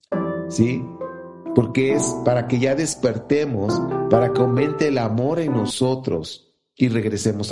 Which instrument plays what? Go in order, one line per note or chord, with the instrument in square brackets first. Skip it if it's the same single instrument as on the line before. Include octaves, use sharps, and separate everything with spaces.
[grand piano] F2 E3 G3 C4 [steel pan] D5
[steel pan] C5
E4
[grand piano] C2 B2 A3 [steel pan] E4
[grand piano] C2 C3 E3 A3 [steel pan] F4
[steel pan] G4
G4
G4
A4
[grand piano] B2 B3 D4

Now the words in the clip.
¿Sí? Porque es para que ya despertemos, para que aumente el amor en nosotros y regresemos